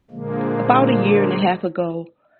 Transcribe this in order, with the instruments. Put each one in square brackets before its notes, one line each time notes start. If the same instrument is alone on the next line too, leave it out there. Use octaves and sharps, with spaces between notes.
[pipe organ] A#2 D3 F3 G#3 A#3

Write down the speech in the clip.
about a year and a half ago,